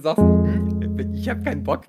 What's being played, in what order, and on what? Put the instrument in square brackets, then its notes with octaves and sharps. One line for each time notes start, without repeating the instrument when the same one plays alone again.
[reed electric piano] F2 G#3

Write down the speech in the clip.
sagst, hm, ich habe keinen Bock